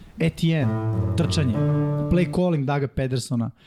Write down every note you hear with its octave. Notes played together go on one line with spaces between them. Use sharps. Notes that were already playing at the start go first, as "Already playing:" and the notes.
A2
F#2
F#2
D3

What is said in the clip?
Etienne, trčanje, play calling Daga Pedersona,